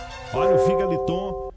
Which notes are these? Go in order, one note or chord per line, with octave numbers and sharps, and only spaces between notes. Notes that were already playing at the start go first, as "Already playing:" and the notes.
G4 C5 F#5 C6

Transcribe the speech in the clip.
Olha, o Figaliton